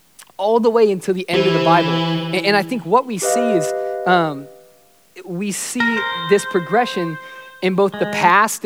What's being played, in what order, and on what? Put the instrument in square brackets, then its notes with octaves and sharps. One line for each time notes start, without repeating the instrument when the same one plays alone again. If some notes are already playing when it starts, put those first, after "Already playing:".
[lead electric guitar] E3 [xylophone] G4 C5 D#7
[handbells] G4 B4 D#5 F5
[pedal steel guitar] A#4
C5
G#3